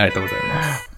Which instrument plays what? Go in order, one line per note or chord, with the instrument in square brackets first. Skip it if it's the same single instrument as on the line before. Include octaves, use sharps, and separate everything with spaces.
[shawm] B4
E5
A4
B4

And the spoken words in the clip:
ありがとうございます。